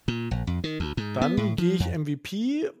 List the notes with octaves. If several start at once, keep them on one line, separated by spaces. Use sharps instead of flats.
A#2
A#1
F2
D#3
D2
G#2
B3
A2
F3
F2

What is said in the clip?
Dann gehe ich MVP.